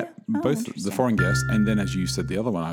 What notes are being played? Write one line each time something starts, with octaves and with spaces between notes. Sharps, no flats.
C2 C3 F6 A6